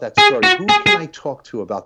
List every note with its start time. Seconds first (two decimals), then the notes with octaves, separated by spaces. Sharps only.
0.18 G#4
0.43 F#4
0.69 G#4
0.86 G#4